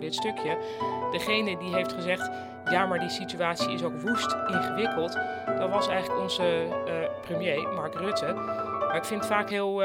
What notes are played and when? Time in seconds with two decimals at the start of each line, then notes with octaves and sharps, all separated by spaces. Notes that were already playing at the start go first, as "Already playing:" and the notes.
Already playing: B2 G3
0.18 A5
0.27 G5
0.37 A4 A5
0.49 A4 A5
0.80 B2 G3 B5
0.91 A5
1.02 B4 B5
1.26 C#5 C#6
1.73 B2 G3 E5 E6
2.20 F#5 F#6
2.66 B2 G3 F#5 F#6
2.98 G5 G6
3.60 B2 G3 D5 D6
4.07 F#6
4.15 E6
4.22 D6
4.30 E5 E6
4.46 E6
4.53 B2 G3 F#5 F#6
4.85 G5 G6
5.16 F#5 F#6
5.47 B2 G3 E5 E6
5.73 B5
5.78 C#5 C#6
6.10 B4 B5
6.40 B2 G3 A4 A5
6.71 C#5
7.03 D5
7.34 A2 G3 D5
7.57 D6
7.65 C#5 C#6
7.96 E6
8.04 D6
8.12 E5 E6
8.27 A2 G3 E6
8.37 D6
8.47 E5 E6
8.59 E6
8.66 D6
8.73 C#6
8.81 D5 D6
8.90 G5 G6
9.20 A2 G3 E5 E6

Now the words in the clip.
dit stukje. Degene die heeft gezegd: ja, maar die situatie is ook woest ingewikkeld. Dat was eigenlijk onze uh, premier, Mark Rutte. Maar ik vind het vaak heel,